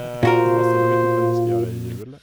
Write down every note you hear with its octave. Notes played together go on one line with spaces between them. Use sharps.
A#2 F4 F#4 A#4 C5